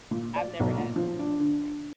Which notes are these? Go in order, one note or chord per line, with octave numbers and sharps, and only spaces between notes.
A#2
D5
B1
A#2
F3
D4
D3